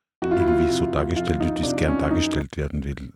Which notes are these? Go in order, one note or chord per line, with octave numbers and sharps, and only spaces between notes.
F2 F#4
F4
E4
F4
C3 F3
F2 F4
D#4
C3 F3 D4
C#4
F#2 D#4